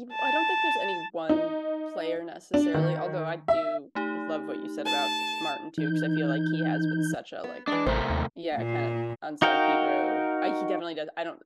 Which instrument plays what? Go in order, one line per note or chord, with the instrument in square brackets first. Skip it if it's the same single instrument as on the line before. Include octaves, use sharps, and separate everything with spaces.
[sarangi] A5
[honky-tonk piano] D#4
D4
D#3
E5
[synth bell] A3 D#4 G4
[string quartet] A5
[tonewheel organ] E3 D#4 G6
[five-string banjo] B3
[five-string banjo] E3 G#3 [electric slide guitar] D4
[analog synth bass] A1 [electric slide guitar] C3 A3 A#4 [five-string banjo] C5
[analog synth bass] D#2
[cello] A#2
[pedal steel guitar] D#4 F#4 A#4 F5 G5